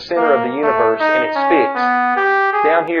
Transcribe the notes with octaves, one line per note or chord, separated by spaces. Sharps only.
A#3
A3
D#4
C#4
B3
G4
G#4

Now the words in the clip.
center of the universe and it's fixed. Down here,